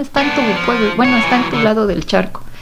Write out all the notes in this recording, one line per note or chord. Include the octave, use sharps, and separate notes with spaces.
B3 D4
F3
A2 C#5
E3 F#3
D3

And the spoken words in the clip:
está en tu pueblo, bueno, está en tu lado del charco.